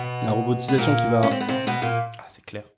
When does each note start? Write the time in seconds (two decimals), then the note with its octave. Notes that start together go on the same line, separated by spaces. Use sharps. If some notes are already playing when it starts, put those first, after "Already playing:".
Already playing: B2 B3
0.68 B3
0.78 A#2 A#3
1.23 C#4
1.31 C4
1.40 B3
1.48 C3 C4
1.67 B2 B3
1.82 A#2 A#3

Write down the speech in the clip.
la robotisation qui va Ah, c'est clair.